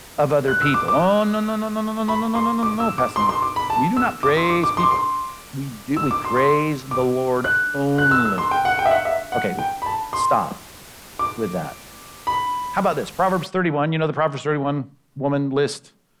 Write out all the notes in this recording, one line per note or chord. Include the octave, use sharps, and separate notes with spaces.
F#6
E6
D6
D6
B5
C6
D6
E6
D6
C6
C6
D6
B5
A5
E6
D6
C6
D6
D6
C6
D6
C6
E6
D6
C6
C6
D6
F#6
F#6
E6
E6
C6
G5
F#5
G5
E5
F#5
E5
F#5
G5
B5
A5
C6
D6
B5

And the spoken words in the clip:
of other people. Oh, no, no, no, no, no, no, no, no, no, no, no, no, Pastor Mike. We do not praise people. We do we praise the Lord only. Okay, stop with that. How about this? Proverbs 31, you know the Proverbs 31 woman list